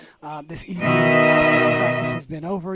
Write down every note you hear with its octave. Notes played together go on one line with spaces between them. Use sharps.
B2 D#3 D#5 E5